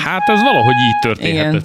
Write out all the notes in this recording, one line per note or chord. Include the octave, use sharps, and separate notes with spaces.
G#5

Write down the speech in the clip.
Hát ez valahogy így történhetett Igen.